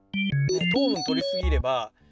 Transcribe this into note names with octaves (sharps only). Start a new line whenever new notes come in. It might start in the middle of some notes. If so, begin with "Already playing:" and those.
G3
C#3
F#4
F3
C#4
F#5
C4
C#5
C#2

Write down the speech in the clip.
ね糖分取りすぎれば